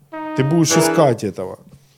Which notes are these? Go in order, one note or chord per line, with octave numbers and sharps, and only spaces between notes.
D#4
E3 D4 G#4 A#4